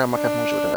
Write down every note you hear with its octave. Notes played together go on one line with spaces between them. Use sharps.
D4